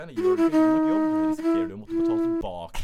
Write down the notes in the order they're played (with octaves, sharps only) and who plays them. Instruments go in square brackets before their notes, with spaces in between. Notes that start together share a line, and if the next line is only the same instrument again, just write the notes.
[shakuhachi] E4
F#4
E4
D#4
D#4
E4
E4